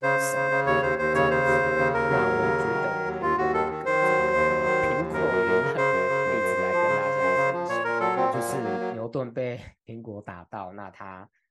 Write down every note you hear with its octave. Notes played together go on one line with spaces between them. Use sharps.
C#3 C5
C#3
C#3
C#3
D#2 C#5
D#2 C5
D#2 C5
C#3 C#5
C#3 C5
D#2
D#2
C#3
D#2 A#4
F#3
D#2
C#3
F#3
D#3
F#3
D#2
D#2 F4
D#2 F#4
D#3 A4
D#3
D#3 C5
F#3
D#2
D#2
F#3
D#3
D#2
D#2
F#2 A#4
F#2
F#2
C#3
C#3 C5
F#2
C#3
F#2
F#2
F#2
F3
C#3
C#3
F#2
C#3
F3
A#2 C#5
A#2 A#4
F#3 A4
A#2 C4
A#2 A#3
F#3
F#3
F#3